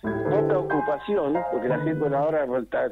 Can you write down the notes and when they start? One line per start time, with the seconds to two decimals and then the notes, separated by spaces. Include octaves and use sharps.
0.03 D1 A2 G4 G#6
0.25 D3 E3 G4 A4 B4 C5
0.56 G4
0.70 G#5 B5 C6 G6
1.35 C5 D#5 F5 G#5 A#5
1.68 D3 D#3 A#3 B4